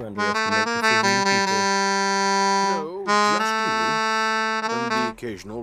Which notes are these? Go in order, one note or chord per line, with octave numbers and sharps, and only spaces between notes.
G#3
A3
A3
A#3
A3
G3
G3
G3
G#3
A3
A3
A#3
A3